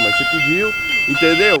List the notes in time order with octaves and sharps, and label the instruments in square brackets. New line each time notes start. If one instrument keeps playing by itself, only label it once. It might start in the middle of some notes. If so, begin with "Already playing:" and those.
Already playing: [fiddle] F5
[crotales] F6
C7 E7 G7
F6
C7 E7 G7
[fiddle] F5 [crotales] F6
[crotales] C7 E7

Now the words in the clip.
mas você pediu, entendeu?